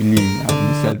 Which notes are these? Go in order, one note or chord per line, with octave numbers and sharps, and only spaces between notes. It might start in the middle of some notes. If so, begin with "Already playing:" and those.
A#4
D3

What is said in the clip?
bileyim yani mesela